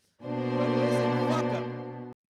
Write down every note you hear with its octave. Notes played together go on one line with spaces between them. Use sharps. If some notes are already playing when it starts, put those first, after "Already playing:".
B2 A#3 D4 C5